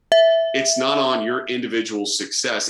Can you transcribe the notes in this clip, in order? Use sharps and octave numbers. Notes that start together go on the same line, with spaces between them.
E5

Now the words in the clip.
it's not on your individual success.